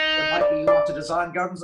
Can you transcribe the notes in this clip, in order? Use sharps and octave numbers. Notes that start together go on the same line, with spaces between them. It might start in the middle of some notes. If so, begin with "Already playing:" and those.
Already playing: D#4
D5
D5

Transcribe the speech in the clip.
It might be you want to design gardens.